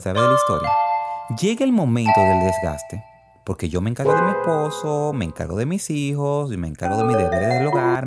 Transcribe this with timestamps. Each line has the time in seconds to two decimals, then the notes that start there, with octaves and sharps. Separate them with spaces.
0.15 D5 C6 D6 F6
0.64 F5 A5
2.04 E5 G5 A5 E7
4.05 G#4 B4 C5
6.85 C#4
7.01 A4
7.14 C#5
7.32 E5
7.51 F#5
7.73 F4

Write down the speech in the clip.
través de la historia? Llega el momento del desgaste, porque yo me encargo de mi esposo, me encargo de mis hijos, me encargo de mis deberes del hogar,